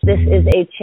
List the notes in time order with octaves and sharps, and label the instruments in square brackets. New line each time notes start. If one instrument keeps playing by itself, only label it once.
[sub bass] E2